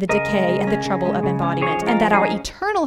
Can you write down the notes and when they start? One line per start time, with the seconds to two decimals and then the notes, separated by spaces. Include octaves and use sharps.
0.09 C#3 A#4 D#5
0.29 G#3
0.48 C#3
0.67 C#4
0.85 C#3
1.06 G#3
1.23 C#3
1.43 C#4
1.61 F3 G#4 C#5
1.81 G#3
1.87 F4 A#4
2.01 F3
2.13 D#4 G#4
2.20 C#4